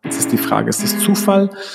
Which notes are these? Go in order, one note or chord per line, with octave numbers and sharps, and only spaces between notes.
A#2 C#4 D4 E4 G#4
G#3 B3 D#4 G4 G#4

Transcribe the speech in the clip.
Jetzt ist die Frage, ist das Zufall